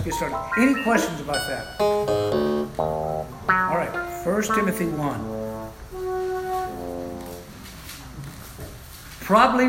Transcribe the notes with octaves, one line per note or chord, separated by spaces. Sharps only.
A#5
E5 G5 B5 C6 E6
C6 F6 G6 A#6 B6 D#7
E6 A6 A#6 E7 F7
D#4 E4 C5 D5 B5 F#6
F#5
G#3
G#2
D2
D#2
F#3
F4
A3
A2
F#4
F2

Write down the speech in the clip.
get started. Any questions about that? All right. 1 Timothy 1. Probably